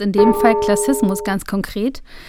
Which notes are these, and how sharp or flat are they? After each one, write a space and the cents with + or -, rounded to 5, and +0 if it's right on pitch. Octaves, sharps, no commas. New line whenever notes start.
G#4 +0 D5 +40 A5 +35